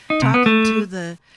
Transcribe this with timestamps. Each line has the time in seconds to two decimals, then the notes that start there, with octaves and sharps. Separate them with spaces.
0.10 D#4
0.22 C3
0.34 B3
0.46 A3